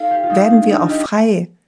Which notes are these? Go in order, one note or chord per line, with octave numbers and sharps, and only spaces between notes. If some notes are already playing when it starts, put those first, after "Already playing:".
Already playing: D#4 A4 F5
G4
F4
D#4
D4
D#4
F4
G4 D#5